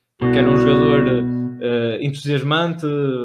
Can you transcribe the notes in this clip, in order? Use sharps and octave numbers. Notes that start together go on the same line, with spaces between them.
C2 B2 G3 F#4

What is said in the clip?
porque era um jogador uh, entusiasmante